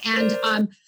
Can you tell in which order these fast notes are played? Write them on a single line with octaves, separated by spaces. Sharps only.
A#4 C5 D5